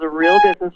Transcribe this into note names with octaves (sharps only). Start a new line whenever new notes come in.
G#5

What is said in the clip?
a real business